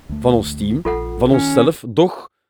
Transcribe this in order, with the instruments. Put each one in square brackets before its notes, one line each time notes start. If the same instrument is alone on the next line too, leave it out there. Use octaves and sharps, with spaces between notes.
[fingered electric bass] D2 A3
[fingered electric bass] A#1 [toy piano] F4 A4 F#5
[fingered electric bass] D#3 [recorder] C#4